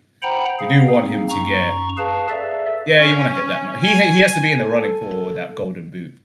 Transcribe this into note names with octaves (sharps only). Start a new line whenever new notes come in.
C5 F#5 G5 A#5 B5
G#4 F5
A#3 C4 D#4
F#2 A#5 C#6
G#4 B4 F5 A5
A4 D5 E5
C#4
C#4
G#5
A4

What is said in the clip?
You do want him to get. Yeah, you want to hit that. note. He he has to be in the running for that golden boot.